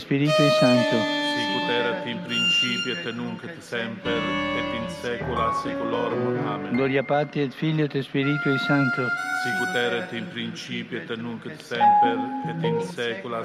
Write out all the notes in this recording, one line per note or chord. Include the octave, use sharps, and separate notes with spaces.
D#5
D4
F6
E1 E3 G3 D4 C#5
D#1
C#6
C#4
B4
B2
D3
C7
F5
F#5
G#5
C4
E3
A#4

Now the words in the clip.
Spiritui Sancto. Sicut erat in principio et nunc et semper et in saecula saeculorum. Amen. Gloria Patri et Filio et Spiritui Sancto. Sicut erat in principio et nunc et semper et in saecula